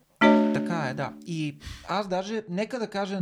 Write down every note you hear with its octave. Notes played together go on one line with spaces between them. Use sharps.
A3 D4 F#4 C#5 D#5